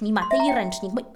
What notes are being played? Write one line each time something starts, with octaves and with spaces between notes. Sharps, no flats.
C6
E5
A#5
G5